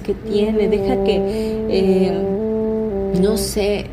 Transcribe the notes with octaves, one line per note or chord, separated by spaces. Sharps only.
A3
G3
A3
G3
A3
G3